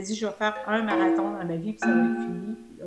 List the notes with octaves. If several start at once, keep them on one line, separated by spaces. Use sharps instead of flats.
C5
E4 A#4 C#5 F5
A3 A#3 F4 G#4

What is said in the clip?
dit, je vais faire un marathon dans ma vie, puis ça va être fini. Puis là,